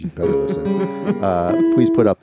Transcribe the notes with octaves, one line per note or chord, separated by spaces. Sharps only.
C#3 G#4
G3
A#3
E4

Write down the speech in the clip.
you better listen, uh, please put up